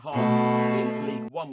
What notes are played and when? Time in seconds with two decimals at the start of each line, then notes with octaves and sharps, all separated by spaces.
0.12 B2 A3